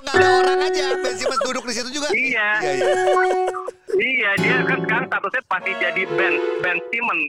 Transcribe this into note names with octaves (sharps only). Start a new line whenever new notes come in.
F#4 A6
F#4
A2 E3 F3 G3 C#4 F#4
A#3 C#5 E5
F4 F#4 G#4 A4 B4